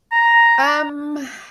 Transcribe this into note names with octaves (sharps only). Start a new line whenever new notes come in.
A#5